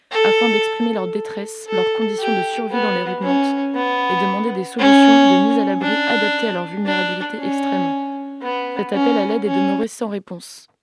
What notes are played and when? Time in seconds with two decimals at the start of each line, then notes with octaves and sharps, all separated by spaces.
0.12 A4
1.67 A4
2.19 G4
2.71 B3
3.23 C#4
3.75 B3
4.79 C#4
5.82 D4
6.86 D4
7.39 C#4
8.42 B3
8.94 C#4
9.46 C#4